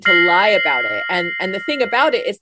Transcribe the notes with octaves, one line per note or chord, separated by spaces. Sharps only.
F6 A#6 C7 F#7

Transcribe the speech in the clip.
to lie about it? And and the thing about it is